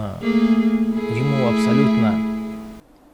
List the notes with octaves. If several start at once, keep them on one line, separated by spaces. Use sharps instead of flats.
A3 A#3 G#4
A3 E4 G#4